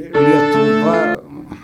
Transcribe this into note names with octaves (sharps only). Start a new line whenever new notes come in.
D4 A4
A3
F4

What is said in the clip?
Lietuva